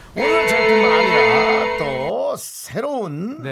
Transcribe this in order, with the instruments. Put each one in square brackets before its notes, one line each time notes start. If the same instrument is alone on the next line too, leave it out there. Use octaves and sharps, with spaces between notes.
[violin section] A3 A4 B4 A#5 C7 C#7